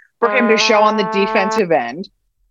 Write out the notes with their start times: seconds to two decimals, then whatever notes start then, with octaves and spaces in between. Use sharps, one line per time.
0.22 G#3
0.61 A3